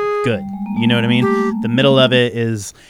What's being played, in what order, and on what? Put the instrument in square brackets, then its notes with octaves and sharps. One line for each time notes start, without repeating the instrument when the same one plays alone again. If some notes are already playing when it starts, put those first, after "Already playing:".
Already playing: [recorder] G#4
[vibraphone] G3
G#3
A#3
A3
A#3
[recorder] G4